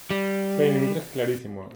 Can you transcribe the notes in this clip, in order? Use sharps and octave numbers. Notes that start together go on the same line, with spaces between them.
G3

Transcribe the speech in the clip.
Sí, hay industrias clarísimo.